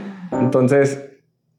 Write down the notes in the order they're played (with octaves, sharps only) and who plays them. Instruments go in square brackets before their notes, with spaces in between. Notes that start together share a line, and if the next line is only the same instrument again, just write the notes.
[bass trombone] C3 [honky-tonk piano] D4